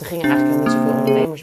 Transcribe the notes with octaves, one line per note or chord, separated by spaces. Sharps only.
C3 D4
A#3
G#4